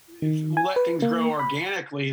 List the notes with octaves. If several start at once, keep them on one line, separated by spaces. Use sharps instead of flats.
D#3
G#5
B4
A#3
B5